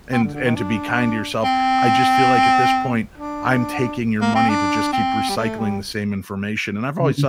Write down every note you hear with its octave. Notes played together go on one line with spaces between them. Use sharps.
C4
D3
D3
D#3
D4
C4
D4
A#3
C4
D4
C4
G3
A3
G3